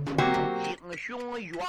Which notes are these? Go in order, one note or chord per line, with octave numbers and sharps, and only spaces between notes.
F#3 A#3 C4 F#4 G4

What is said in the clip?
英雄岳